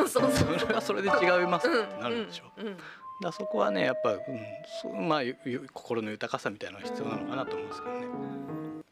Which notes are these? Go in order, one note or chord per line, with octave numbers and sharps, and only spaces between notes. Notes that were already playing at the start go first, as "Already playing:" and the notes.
C3 A#3 C#4 D5
D5 F#5 A5 C#6 D#6
C6
D#5
E5
B3
C#3
D4
F6
A4
D#6
B3
C#3
D#3